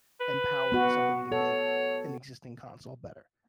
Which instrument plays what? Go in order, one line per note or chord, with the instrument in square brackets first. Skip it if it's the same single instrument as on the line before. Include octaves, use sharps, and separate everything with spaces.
[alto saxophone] B4
[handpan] B3 F#4
[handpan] A4 [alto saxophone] C#5